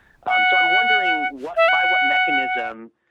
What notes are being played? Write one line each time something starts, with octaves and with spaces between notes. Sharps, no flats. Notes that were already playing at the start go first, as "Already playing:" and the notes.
F#5
E5
F#5